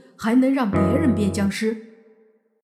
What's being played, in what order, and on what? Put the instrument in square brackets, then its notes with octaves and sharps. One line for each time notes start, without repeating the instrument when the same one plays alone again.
[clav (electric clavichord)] F#2 E3 D#5